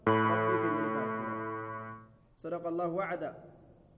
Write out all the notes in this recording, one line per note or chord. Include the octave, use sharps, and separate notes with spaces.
A2 A4 B5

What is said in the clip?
ربي كينيا نفارسنا صدق الله وعدا